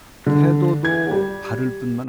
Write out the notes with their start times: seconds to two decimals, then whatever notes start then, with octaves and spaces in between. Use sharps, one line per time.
0.26 D3
0.85 G#6
1.11 G3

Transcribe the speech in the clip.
태도도 바를 뿐만